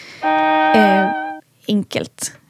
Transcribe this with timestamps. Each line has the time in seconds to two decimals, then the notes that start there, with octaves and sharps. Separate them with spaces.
0.23 D#4 G5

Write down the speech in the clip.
Eh, enkelt,